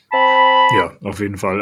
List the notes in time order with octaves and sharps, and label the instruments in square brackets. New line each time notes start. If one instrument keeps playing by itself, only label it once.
[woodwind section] C4 A5 B5